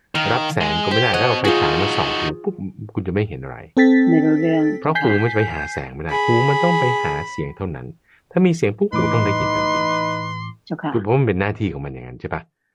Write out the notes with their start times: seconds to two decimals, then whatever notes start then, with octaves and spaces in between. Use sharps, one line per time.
0.15 D#3 F5
0.61 G#3
0.91 G4 C5
1.14 B2 C#5 D#5 F#5
1.45 D#4 F4 F#4 G#4
3.77 C4 A4 G5 A6 B6
4.95 G#5 G6 B6 C7
6.11 G#4 B5
8.93 A2 E3 D#4 B4 C6 D6